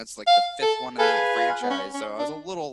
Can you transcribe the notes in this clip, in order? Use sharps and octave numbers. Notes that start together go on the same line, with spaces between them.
F5
A4
G#4 A4 B4 F5 G#5
F4
B3
C#4
C#4
D4